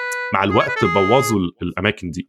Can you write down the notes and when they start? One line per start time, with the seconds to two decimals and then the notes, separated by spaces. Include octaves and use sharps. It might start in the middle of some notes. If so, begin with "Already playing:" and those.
Already playing: B4
0.51 G#4
0.59 C#5
0.68 B4
0.76 A4
0.84 G#4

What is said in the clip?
مع الوقت بوظوا ال- الأماكن دي.